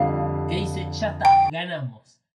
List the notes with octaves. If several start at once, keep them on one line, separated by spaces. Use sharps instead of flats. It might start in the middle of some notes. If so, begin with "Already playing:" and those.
Already playing: F2 D3 G3 F5
G5